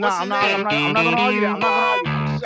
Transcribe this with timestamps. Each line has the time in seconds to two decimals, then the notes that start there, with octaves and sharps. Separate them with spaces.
0.42 G3
0.71 D3
0.97 E3
1.18 G#3
1.63 B4
2.06 D2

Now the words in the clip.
No, I'm not. I'm not. I'm not going to argue that. I'm not going to argue. I'm just.